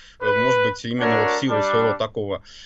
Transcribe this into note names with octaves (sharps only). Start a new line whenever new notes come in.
B4
A3 D4 F#4 A#4 C#5
G3 D4